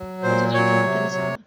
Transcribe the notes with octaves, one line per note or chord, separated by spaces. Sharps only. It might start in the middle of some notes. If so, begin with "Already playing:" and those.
Already playing: F#3
A#2 C5
F#3 C#5
C3
C3